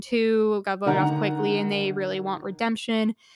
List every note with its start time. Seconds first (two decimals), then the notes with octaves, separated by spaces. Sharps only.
0.86 D3 D#3 F#5 A#5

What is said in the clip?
two, got voted off quickly, and they really want redemption.